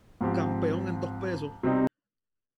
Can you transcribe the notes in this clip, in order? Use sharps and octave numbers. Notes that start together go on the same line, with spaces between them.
G#2 F3 C4 G4
C3 G3 C4 D#4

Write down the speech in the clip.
campeón en dos pesos.